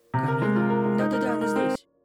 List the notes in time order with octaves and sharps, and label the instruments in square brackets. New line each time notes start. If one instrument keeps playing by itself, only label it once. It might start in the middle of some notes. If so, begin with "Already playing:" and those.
[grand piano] C3
A#4
G#3
F4
A#4
G#3
D#4
A#4
D#4
A#4
C4